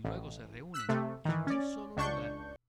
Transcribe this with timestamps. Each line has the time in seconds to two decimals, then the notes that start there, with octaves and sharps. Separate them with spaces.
0.05 A1
0.74 E6 F#6 B6
0.89 C3 A3
1.25 D#3 E3
1.47 C#4 D5
1.97 C#2 D4 C#6 G6